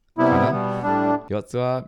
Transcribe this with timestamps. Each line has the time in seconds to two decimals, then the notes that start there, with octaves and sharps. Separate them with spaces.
0.18 C3 G3 B3 E4
0.50 B2 G3 B3
0.83 A2 G3 D4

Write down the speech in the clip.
Kana, Yotsuha